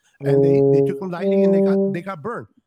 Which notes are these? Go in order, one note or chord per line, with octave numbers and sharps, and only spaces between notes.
C#3
G3